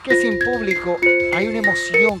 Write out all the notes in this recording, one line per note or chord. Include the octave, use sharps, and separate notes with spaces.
F4 C5 A#6
G#6
C7
F4 C5 C#7
C7
A#6
A#4 C#7